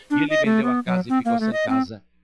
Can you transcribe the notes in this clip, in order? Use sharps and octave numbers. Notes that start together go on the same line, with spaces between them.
D4
D#5
A3
B3
F#3
C4
A#3
A3
D#5
C4